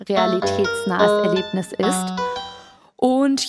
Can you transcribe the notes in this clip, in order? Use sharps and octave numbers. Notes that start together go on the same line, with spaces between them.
A3
G2
A#4
G#3
A5
F#3
B4
G5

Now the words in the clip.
realitätsnahes Erlebnis ist. Und